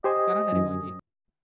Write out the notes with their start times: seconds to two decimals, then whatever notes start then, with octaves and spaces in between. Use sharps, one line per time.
0.04 G4 C5 D#5 G#5
0.48 F#2 G#5